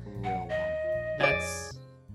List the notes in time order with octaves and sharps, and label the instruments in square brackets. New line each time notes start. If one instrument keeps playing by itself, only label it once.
[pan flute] F#5
D#5
[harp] G#4 D5